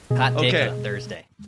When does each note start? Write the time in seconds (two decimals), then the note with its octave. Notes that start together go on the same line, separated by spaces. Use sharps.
0.10 B2 G#4 D#5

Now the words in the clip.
Hot take Okay. on a Thursday.